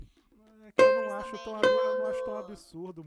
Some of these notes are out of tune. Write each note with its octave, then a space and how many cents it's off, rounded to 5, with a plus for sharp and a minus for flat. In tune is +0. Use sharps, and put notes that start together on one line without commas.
C5 +0
C5 -30